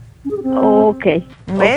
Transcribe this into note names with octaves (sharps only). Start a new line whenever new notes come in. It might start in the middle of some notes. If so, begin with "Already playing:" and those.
C#4
G#4
G4
C4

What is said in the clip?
Ok, ¿Ves?